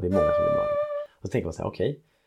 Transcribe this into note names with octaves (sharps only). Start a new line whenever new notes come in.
D5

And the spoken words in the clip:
Det är många som blir mördade. Och så tänker man så här, okej, okay,